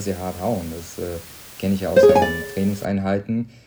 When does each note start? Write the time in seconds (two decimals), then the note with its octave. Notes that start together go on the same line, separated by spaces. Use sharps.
1.96 C5
2.03 G#4
2.09 C#5
2.15 G#5
2.22 D5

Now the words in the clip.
sehr hart hauen. Das äh, kenne ich ja aus seinen Trainingseinheiten.